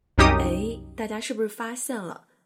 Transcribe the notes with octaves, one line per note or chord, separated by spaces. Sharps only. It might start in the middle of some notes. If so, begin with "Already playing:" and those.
C2 F#2 C#4 D#4 G4 D#6